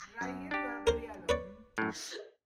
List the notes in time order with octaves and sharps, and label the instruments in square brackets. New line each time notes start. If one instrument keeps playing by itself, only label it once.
[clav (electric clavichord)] F#2
D4 G4
[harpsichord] A#4 C5
B4 C#5 D5
[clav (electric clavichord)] F#2 A2